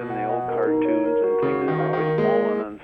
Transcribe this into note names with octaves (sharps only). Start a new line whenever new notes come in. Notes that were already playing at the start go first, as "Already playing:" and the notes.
Already playing: B2
F#5
D#5
A#4
D#4
C#5
A#4
F#4
C#3 F#4
F#4
D#3
F5
D#3
A#4
G#3 A#3
A#3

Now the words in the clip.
in the old cartoons and things that were always falling on